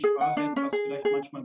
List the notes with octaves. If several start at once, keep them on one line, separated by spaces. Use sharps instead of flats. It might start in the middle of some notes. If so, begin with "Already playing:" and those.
G#4
F#5
D4
C#4
G#4
G#4